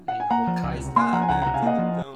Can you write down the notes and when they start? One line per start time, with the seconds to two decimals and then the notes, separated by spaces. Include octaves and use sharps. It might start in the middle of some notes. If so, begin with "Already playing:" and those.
0.08 F#5
0.20 G#5
0.30 A#3 F#5 A#5
0.47 F3
0.63 C#2
0.80 C3
0.96 A#3 G#5 C6
1.13 F3 F#5 A#5
1.22 G#5
1.29 C#2 F#5 A#5
1.42 C3 F#5 A#5
1.54 F5 G#5
1.62 A#3 D#5 F#5
1.78 F3